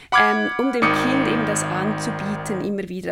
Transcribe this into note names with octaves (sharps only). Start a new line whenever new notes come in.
F#5 B5 D6 F6 G#6
G#1 D#3 D6 D#6 C#7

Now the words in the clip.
ähm, um dem Kind eben das anzubieten, immer wieder.